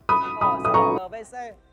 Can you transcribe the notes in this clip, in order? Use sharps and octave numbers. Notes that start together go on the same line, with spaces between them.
B5 D#6
B5 D#6
D#6
A#5 C#6